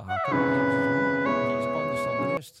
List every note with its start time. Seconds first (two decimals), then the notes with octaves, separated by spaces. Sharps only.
0.09 F#5
0.16 E5
0.24 C#5
0.32 G#1 F#2 C#3 E3 B4
1.25 E2 B2 G#3 B3 E4 C#5
2.19 C#3 F#3 C#4